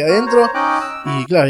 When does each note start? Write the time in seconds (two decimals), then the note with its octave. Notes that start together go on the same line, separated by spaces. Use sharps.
0.09 A#3 F#4 F6
0.26 C5 C#5 A#5
0.54 C#4 D#4 D#5 G5 D6 F#6
0.81 E6
1.06 E4 F#4